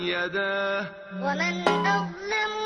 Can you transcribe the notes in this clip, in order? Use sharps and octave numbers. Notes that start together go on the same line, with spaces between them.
F#3
F3 G#3 C#4 B5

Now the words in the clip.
يداه. ومن أظلم